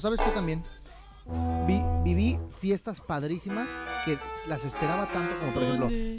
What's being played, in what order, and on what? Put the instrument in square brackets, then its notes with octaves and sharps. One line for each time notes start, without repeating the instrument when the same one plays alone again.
[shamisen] D4 A4 B4
[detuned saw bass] E2 [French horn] B3
[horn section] E3 B3
A#3 B3 D5 F#5
A4
G#2 C#4 D#4 F4 G4
F3 F#3
G#3 F4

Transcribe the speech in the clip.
sabes que también vi- viví fiestas padrísimas que las esperaba tanto como por ejemplo